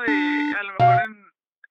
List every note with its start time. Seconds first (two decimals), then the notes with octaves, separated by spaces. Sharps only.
0.08 D4
0.80 B2 F5